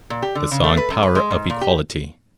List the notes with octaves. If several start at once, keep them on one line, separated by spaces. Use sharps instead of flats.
A#2
G4
D3
C#3
A3
B4
F#2
B4
G#3
G#2
A#2
G4